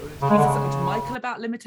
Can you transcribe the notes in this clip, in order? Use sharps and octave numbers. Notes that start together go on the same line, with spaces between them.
C#3
G#3
D3
C#3